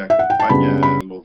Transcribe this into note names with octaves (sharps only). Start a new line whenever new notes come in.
E5
F#5
G5
A5
F#2 C#3 G3 B3 D4 B5
B5